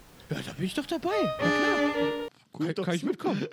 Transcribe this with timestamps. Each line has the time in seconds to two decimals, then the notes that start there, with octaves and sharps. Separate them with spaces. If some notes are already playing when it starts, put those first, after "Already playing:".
1.10 D#5
1.40 D4 G#4
1.94 A#4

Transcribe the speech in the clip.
ja, da bin ich doch dabei. Na klar. Kann, kann ich mitkommen?